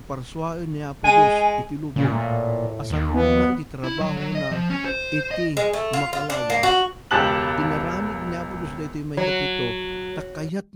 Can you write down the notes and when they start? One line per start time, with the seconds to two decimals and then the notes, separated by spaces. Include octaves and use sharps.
1.04 G#3 G#5 D#7
1.96 A#2 C#3
2.08 A2
2.90 D#2
3.14 B3
3.84 E4
4.00 F#3
4.17 F#3
4.35 D#5
4.51 F3
4.70 C#4
4.85 C5
5.31 D#5
5.57 G#3
5.73 A3
5.93 F4
6.13 F4
6.30 D4
6.50 A#3
6.63 F#4
7.11 E1 C#2 G4 A5 F#6 F#7
9.17 F#3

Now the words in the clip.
parswain niya po Diyos, iti lubong, asangwan na iti trabaho na iti makalawas, inaramid niya po Diyos dahito may kapito, takayat